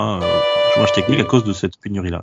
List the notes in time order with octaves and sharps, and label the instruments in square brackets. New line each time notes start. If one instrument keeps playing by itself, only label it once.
[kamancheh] B4 D5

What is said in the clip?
hein, euh, chômage technique à cause de cette pénurie-là.